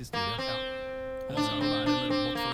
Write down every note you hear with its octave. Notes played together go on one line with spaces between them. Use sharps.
A#3
C4
D4
C4
D4
C4
A#3